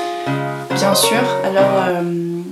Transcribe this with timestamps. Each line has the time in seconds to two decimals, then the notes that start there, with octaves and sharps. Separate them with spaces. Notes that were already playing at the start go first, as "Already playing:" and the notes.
Already playing: F4 G#4
0.26 C#3 G#3
0.70 C#3 F#3 G#4 C5
0.81 A#4 C#5
0.92 C5 D#5
1.03 A#4 C#5
1.14 C#3 F#3
1.58 C3 D#3 G#3 C4 D#4